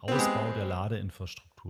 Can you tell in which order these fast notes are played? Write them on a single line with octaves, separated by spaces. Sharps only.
C4 B3 G4 G#3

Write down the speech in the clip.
Ausbau der Ladeinfrastruktur.